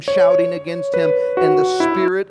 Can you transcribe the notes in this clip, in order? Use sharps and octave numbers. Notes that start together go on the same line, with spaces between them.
C#5
B4
F#4
E4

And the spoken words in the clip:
shouting against him, and the Spirit